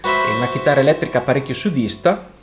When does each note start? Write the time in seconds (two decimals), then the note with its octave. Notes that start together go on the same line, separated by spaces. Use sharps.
0.04 F#4 B4 C5 E5 B5